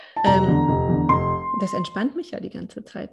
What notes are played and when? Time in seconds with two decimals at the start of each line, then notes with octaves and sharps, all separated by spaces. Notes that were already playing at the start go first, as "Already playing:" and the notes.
0.16 A5
0.26 F1 A#5
0.47 E2 D3
0.68 F1
0.88 E2 D3
1.09 F1 C6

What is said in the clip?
ähm, das entspannt mich ja die ganze Zeit.